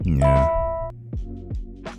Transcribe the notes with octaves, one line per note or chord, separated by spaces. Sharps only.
E5 B5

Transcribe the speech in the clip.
Yeah.